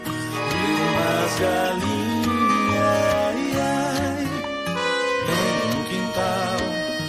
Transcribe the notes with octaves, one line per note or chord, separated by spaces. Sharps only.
G#4 D5 B5 D#6
A#5
D6
D5
D5
B4 C5
D5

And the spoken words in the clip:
E umas galinhas, Tem no quintal